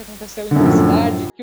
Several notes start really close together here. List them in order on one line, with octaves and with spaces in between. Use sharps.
D3 F#2 F3 A2